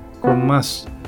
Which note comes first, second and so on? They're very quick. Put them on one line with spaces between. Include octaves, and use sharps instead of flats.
B3 F#4 F4